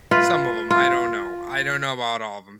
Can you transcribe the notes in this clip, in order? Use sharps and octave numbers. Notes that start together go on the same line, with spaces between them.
F4 B4
F4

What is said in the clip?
Some of them, I don't know. I don't know about all of them.